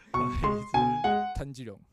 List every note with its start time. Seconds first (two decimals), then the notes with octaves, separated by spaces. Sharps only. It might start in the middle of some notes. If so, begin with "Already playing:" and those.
0.14 B2 C#6
0.43 G#3 C6
0.74 B2 G#5
1.04 G#3 F#5